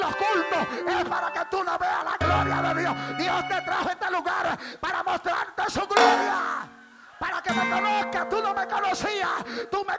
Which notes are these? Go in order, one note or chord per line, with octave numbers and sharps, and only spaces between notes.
G4 C5 D5 A5
F4
G3 A5
F2 C#3 D#5 F#5 G#6
A#3 C#4 F#4
A#3 C5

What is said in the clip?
los cultos. Es para que tú no veas la gloria de Dios. Dios te trajo este lugar para mostrarte su gloria para que me conozcas. Tú no me conocías, tú me